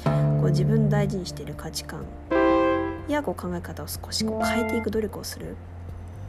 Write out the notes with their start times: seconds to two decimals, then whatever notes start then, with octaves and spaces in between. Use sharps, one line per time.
0.06 D2
2.31 E4 G4 C5
4.20 A3
4.40 F5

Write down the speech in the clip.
こう自分大事にしている価値観やこう考え方を少しこう変えていく努力をする